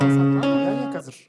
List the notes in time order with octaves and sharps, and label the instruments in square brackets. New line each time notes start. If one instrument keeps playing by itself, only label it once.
[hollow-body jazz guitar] C#3
C#4